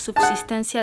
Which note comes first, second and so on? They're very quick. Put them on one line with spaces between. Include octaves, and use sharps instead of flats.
A5 G#4 F#5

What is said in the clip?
subsistencia